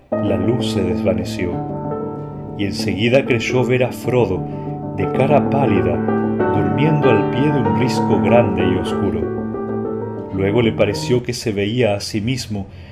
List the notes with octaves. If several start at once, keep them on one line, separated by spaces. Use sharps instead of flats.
A2 D#5
A2
A2
A2
A2
A2
A2
A2
G2
D3
G2
D3
A4
G2 A#4
D3
G2
D3
A2
A2
A2
A2
A2 A4
A2
F#4
A2 G4
A2
G2
D3
G2
D3
G2
D3
G2
D3 A4
A2 G4
A2
A2
A2
G4
A2 F#4
A2
A2 G4
A2
G2 F#4
D3
G2
D3
G2 G4
D3
G2
D3
A2 A#4
A2
A2 A#4
A2
A2 G4
A2
A2 F#4
A2
A4
A2 G4
A2
A2 F#4
A2
A2 G4
A2 G4
A2 A4
A2 A#4
G2
D#3
G2
D#3
G2 C5
D#3 A#4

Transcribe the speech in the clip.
la luz se desvaneció, y enseguida creyó ver a Frodo, de cara pálida, durmiendo al pie de un risco grande y oscuro. Luego le pareció que se veía a sí mismo